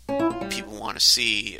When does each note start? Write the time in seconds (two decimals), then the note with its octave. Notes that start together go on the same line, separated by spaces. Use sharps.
0.09 C#4
0.19 E4
0.30 F4
0.41 G3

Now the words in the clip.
people want to see.